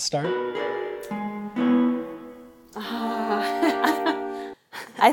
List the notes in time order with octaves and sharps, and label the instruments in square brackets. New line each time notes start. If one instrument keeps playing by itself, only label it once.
[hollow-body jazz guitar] F#4 A#4 B4
G#4 A#4 C#5 D5
G#3
B3 E4 B4 C#5
[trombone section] A#3 D4 G4